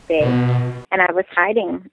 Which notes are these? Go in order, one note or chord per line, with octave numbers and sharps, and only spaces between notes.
B2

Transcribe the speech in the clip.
stay, and I was hiding.